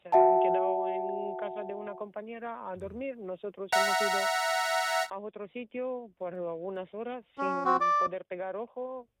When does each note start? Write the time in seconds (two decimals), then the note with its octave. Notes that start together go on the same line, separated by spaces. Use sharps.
0.12 F#4 E5 F#5 A5
3.72 E5 F#5 A#5
7.38 C#4
7.65 C4 F#4
7.81 D5 D6